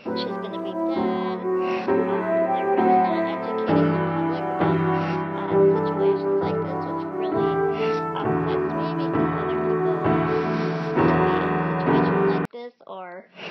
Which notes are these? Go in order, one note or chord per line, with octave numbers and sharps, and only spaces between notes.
A2 F#3 C4 B4
G4
E4
E4
A2 F#3 C4 F#4
F#4
A2 F#3 C4 G4
A4
G4
E4 E5
G4 G5
A2 F#3 C4 F#4 F#5
E4 E5
A4
G2 E3 G3 D4 A4
F#4
E4
F#4
G2 E3 G3 D4
G2 E3 G3 D4 G4
A4
G4
F#4
G4
G2 E3 G3 D4 A4
F#4
E4
F#4
E2 D3 A3 E4 G4
A4
E2 D3 A3 E4 F#4
F#4
E4
E4
E2 D3 A3 E4 F#4
E2 D3 A3 E4
F#1 E2 D3 F#3 B3 E4
F#4
F#4
F#4
F#1 E2 D3 F#3 B3 G4
G4